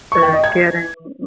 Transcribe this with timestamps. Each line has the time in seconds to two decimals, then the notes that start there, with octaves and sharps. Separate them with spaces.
0.12 C#6
0.22 G5
0.33 D#5
0.44 G#6